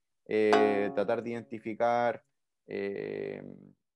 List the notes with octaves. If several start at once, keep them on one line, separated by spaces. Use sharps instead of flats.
C#3 F#4